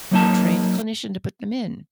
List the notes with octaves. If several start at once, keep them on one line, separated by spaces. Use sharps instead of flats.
F#3 A#3 D#4 A5